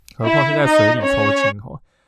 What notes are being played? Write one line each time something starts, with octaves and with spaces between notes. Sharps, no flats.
E4 E5
D#4 D#5
C#4 C#5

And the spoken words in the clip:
何况是在水里抽筋哦。